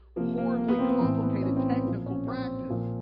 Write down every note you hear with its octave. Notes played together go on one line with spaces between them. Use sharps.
C3 F3 A#3
A#3
A#3
B3
C4
B3
A2 E3 C4
B3
C#4
C4
B3
A#2 F3
C#4
C4
A#2 F3